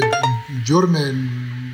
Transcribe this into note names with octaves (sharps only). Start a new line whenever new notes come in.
A4
F5
A#5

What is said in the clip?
جرم